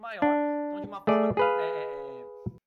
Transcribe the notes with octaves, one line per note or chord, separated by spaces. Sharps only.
D4
A3 G#4 D5
G#4 B4 F5